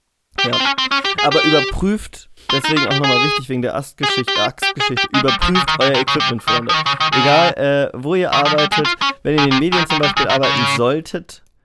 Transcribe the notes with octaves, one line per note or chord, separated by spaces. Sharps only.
G4
F4
C4
C#4
C4
C#4
G4
G#4
G4
F4
D#4
F4
G4
G#4
G#4
G4
G4
F4
G4
G#4
G4
G#3
G3
F3
C#3
D#3
C3
C3
C#3
C3
D#3
F3
D#3
C#3
D#3
C#3
D#3
F3
G3
G#3
F4
C#4
C#3
C3
C#3
D#3
D#3
G3
C#3
C3
C#3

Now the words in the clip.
Ja. Aber überprüft, deswegen auch nochmal wichtig wegen der Astgeschichte, Axtgeschichte, überprüft euer Equipment, Freunde. Egal, äh, wo ihr arbeitet, wenn ihr in den Medien zum Beispiel arbeiten solltet,